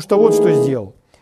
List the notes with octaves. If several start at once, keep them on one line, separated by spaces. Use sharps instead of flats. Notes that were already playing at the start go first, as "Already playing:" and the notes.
E3 A3 A#3 D#4 G#4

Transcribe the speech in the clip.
что вот что сделал.